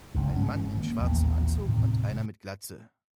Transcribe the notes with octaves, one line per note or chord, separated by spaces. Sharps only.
F#1 C#2 G#2
G#2 G#3 C#4
D#3 A#3
A1 D#2 A#2 B3
A2 C3 D#3